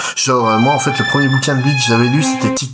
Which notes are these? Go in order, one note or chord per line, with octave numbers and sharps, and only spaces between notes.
G5
A6
G#5
C4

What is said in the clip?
Genre, euh, moi, en fait, le premier bouquin de lui que j'avais lu, c'était Tic